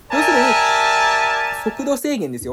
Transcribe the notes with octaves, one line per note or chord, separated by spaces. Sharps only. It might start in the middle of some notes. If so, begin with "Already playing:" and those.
G4 A#4 D5 E5 G#5 A5